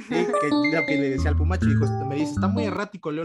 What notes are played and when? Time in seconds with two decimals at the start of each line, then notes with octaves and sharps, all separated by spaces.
0.14 G#4
0.33 D5
0.51 D4
0.64 C7
0.88 C#4
1.18 E2
1.62 A2
1.83 G4
2.20 D4
2.37 G2
2.57 D4